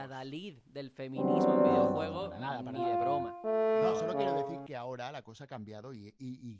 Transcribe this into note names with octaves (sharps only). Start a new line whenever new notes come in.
E3 F#3 G3 B3 C4 D4
F4
A3
C#3